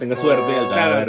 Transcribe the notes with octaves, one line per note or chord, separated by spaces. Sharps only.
B2 C#5